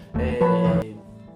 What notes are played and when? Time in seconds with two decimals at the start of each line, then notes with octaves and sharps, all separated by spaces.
0.14 E1 D#2 A3
0.41 F3 F#3 B4 C#5 A5 B5
0.64 F1 D#2 E3